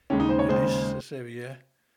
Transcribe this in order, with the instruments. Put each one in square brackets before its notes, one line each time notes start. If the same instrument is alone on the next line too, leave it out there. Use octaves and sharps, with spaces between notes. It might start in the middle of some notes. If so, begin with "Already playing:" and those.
[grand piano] D#2 C#3 G#3 C#4
D#4
C5
C#5
D#2 C#3 G#3 C5